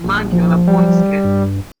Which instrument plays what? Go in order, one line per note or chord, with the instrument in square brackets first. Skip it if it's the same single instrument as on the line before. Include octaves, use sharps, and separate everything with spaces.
[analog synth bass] A#1
[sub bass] F3
[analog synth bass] G3
[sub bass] G2